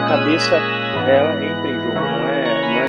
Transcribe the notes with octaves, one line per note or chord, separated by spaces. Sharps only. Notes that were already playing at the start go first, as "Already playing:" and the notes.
Already playing: A#2 G#3 C#4 D#6 F#6
E6 G#6
G#6 B6
F#6 A#6
G#2 E3 B3
C#3 E3 A#3 C#4
A#5 C#6
A#5
G#5 B5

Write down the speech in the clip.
cabeça ela entra em jogo, não é não é